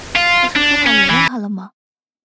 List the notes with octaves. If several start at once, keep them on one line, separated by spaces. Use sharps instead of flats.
F4
D4
C#4
E3